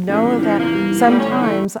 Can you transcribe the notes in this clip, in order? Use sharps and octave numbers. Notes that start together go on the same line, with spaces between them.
A1 D3
A1 D3
G3
E3 F3
E2 A#3
G3
E3
F3
G3 A3
C#4
G1
A#3
E3 A3